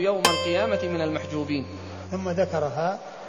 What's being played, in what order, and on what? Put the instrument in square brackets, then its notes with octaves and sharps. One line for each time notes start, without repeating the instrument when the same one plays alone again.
[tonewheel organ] F#2 [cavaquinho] C5